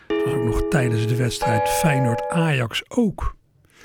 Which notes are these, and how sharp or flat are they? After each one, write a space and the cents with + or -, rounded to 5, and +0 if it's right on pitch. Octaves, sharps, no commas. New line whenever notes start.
E4 -5 G#4 +10
B4 +15 D5 +0 G#5 +20